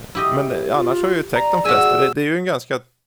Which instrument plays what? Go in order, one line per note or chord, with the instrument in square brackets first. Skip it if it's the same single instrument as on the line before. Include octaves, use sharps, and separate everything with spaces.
[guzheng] E4 G4 D#5
[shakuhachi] F4
[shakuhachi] D5 [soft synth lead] A#5
[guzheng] F#4 E5 G#5 [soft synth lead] G#4 [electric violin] E6